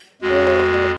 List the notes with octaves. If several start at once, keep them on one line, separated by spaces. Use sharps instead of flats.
F2 G#3 F#4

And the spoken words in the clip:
É,